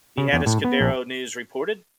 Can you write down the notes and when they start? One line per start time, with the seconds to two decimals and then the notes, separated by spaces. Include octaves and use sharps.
0.18 C#3
0.33 E2
0.46 A2
0.64 B3
0.81 A#1